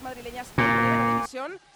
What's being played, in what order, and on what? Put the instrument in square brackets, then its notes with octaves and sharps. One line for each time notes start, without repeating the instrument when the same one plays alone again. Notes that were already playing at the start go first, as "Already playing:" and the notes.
[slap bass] A#2